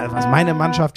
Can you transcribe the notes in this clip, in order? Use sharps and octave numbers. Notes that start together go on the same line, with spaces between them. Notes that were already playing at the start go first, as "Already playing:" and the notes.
Already playing: B3 E4
B3
B3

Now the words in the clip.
was meine Mannschaft